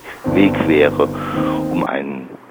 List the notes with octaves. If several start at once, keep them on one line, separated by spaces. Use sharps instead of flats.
G1 G2 D#3 C4
D#2 D#3 C4 D#4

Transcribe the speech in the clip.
Weg wäre, um einen